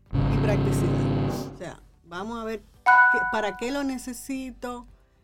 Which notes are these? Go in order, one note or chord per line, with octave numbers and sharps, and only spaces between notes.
G#1 C#3
F#5 B5 F#6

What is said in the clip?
y practicidad. O sea, vamos a ver qué, para qué lo necesito,